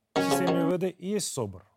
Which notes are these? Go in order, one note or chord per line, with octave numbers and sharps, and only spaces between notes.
D#3 F#3 C#4
C#3 F3
D#3 F#3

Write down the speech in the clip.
в системе МВД и есть СОБР.